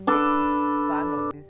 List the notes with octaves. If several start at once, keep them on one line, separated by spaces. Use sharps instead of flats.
D4 A4 B4